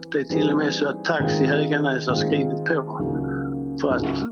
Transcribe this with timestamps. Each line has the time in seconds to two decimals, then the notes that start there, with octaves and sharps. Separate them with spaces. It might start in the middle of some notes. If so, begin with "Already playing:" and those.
Already playing: E3 C4
0.30 E3 G3 C4 D#4 G#4
1.20 D#3 G#3 C4 F4
2.09 D#3 G#3 C4 F4
2.99 C#2 C#3 F#3 A#3 D#4
3.89 C#2 C#3 F#3 A#3 D#4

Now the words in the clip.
Det är till och med så att Taxi Höganäs har skrivit på för att